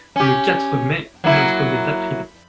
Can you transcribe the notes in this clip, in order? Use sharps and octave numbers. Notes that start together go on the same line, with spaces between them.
C#4 G4
F#3 A#3 E4